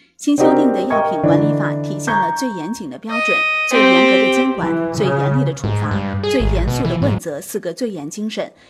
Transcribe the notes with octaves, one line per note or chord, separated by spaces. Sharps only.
C4 D4 D#4 F#4 G4 A#4
A#4 D#5 G5 C#6 G#6
D3 E3 D4 D#4
A#5 C#6 G6 G#6
D#5
C4 G4
E3
C#3
G#2
G2
G#4
G#1
B2
E3
G#2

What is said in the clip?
新修订的药品管理法体现了最严谨的标准、最严格的监管、最严厉的处罚、最严肃的问责四个最严精神，